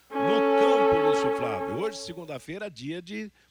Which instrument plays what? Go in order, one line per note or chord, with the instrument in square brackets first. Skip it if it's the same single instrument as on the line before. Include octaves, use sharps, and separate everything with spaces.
[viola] C#4 A4